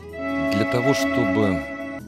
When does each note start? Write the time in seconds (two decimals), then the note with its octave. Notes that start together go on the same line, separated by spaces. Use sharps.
0.15 C#4 E5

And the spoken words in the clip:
для того, чтобы